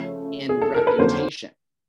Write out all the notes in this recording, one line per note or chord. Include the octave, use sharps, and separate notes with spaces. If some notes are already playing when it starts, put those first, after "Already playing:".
Already playing: C#3 F3 A3 C#4
G#4
A4
A#4
B4
F2 D3 F#3 A#3 C#4 C5